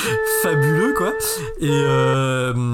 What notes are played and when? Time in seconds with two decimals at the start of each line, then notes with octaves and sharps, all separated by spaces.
0.05 A#4
0.09 A4
1.67 A#4